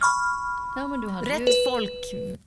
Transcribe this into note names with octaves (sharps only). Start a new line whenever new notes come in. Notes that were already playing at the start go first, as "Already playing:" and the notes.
B5 C#6 F6
B4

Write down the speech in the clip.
Ja, hade ju... rätt folk